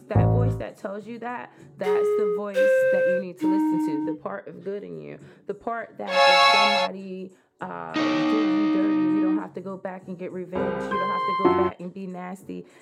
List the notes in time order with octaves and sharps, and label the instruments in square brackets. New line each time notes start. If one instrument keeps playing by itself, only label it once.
[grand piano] A1
[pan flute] G#4
C5
D#4
[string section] C#5 F5 G#5 A5 C#6 E6
[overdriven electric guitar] D#4 C#5
[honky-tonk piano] C2 G3 [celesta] G#4 A#4 C5
[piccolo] C6 [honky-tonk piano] G6
[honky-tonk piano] F#2 [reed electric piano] F4 F#4 [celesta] F#5 A5 E6